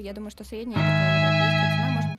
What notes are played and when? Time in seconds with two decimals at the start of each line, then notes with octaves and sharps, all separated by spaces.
0.76 G#2 D#3 E5 G#5